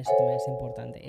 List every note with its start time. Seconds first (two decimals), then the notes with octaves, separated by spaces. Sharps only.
0.06 A4 C5 C#5 E5 F#5 G#5